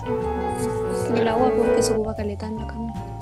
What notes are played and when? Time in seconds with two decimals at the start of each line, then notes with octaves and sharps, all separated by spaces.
0.03 B4
0.06 B2 A4
0.23 G#4
0.32 F#3 B3
0.41 G#4
0.58 B2 A4
0.75 A4
0.84 F#3 B3
1.10 D#3 A4
1.27 G#4
1.36 A3 C#4
1.62 D#3 B3 B4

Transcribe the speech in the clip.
Y el agua, pues que se ocupa caleta en la cama.